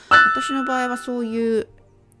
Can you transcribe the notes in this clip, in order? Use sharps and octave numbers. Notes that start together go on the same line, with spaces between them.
E6 F#6 A6